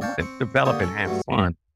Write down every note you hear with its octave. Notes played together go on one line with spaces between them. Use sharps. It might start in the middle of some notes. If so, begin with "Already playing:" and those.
C#5 D5 F5 G5 A5
C4 C#6
D3 A#3 G4 C#5 D#6
C#4 A4
G2 F#3 A3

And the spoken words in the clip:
want to develop and have fun,